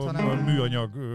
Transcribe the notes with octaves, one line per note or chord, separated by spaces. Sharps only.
G#3
B2
D#3